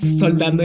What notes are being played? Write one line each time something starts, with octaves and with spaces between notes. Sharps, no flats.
D#3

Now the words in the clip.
soldando